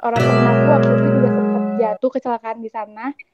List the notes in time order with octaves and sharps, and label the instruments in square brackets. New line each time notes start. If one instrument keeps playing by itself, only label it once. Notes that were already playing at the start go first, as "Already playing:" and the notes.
[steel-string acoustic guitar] B2 D5 [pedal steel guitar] F#3 E5 [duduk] G#3 [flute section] G#4 A#4 C#5